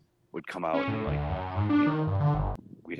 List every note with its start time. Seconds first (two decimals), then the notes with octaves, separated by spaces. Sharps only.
0.73 C#4
0.88 A2
1.07 D2
1.30 F#2
1.56 G#2
1.69 D4
1.87 D#3
2.07 G2
2.20 D3
2.34 G1